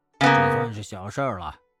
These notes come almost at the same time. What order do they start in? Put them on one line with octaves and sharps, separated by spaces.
C#3 B3 A#3